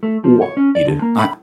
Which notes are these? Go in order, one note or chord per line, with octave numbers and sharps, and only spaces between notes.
A3
F3
C#5
C#4
D5
D3
A#3
B5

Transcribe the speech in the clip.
ord i det. Nej.